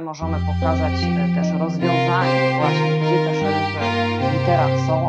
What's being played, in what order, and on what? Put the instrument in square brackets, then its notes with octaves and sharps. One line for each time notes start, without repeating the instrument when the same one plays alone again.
[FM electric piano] F2 [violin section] G4
[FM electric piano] C4
F3
D#4
[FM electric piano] C3 [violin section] F4 A#4
[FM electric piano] C4 [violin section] G4 C5
[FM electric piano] D#3 [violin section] F4 A#4
[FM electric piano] D#4 [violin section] F4 A#4
[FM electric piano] G2 [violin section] G4
[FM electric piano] A#3 [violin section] F4 A#4
[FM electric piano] C3 [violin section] G4 C5
[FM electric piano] C4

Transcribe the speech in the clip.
Możemy pokazać też rozwiązanie właśnie, gdzie te szeryfy w literach są.